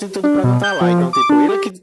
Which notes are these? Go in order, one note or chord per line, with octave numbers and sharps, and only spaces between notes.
D4
B2
G6
F3
D6
D4
G4